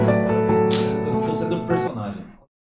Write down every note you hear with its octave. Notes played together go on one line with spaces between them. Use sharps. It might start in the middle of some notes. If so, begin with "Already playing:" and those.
Already playing: A2 F#3 A3 B4
D5
A4
A2 F#3 A3 A4
B2 A3
B2 F#4